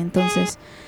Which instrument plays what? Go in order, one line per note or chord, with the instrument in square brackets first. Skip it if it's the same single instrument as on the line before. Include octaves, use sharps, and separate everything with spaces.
[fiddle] G#4